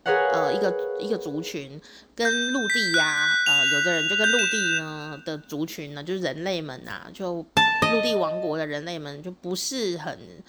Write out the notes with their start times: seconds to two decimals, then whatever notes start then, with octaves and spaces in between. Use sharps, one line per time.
0.06 G#4 A#4 B4 C#5 F5 F#5
2.25 G6
2.70 B6
2.94 F#6
3.46 F7
4.24 G6
4.39 E7
7.57 A5
7.82 D#5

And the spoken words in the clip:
呃一个一个族群，跟陆地呀、呃有的人就跟陆地呢的族群呢，就是人类们啊，就陆地王国的人类们就不是很